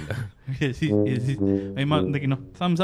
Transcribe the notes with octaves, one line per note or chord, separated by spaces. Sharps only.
G#2
G2
F#2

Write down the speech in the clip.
on ja siis, ja siis, ei ma tegin noh, thumbs